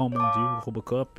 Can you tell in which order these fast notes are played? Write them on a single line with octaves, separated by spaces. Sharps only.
C#5 D6 A5 F5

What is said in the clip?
oh mon dieu Robocop